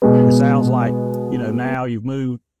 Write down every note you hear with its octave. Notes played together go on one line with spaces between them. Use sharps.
B2 G#3 B3